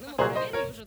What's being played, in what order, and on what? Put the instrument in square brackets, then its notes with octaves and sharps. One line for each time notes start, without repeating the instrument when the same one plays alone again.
[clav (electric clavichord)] C2 A#2 F#3 [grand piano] G#4 C5
[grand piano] C5 D#5
A#4 C#5